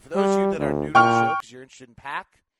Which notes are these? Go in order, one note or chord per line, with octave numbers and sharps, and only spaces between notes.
G3
D2
A#2 G5 C#6 F6